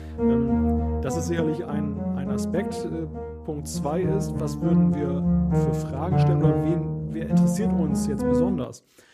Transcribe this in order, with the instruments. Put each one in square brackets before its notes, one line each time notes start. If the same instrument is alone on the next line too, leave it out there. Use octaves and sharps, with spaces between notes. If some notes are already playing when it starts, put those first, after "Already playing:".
Already playing: [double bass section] D#2
A#3
D#2 A#3
A#3
F2 B3
A#3
F2 G#3
F#3
F2 G#3
A#3
D#2
A#3
D#2
F3
D2 D#3
D3
F2 F3
F3
D2 F3
D#3
F2
D3
D#2 D#3
D2
F3
D#2 F#3
G#3
D#2 B3